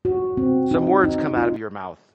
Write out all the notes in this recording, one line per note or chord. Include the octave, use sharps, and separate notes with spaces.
F#4
C4
D#4
D#4
F4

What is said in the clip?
Some words come out of your mouth